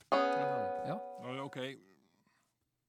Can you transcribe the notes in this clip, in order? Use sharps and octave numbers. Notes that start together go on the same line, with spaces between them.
B3 C#4 G#4